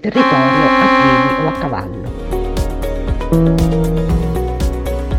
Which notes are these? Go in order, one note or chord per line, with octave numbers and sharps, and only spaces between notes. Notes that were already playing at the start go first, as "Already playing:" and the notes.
C4 C#4
E3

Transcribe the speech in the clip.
territorio a piedi o a cavallo.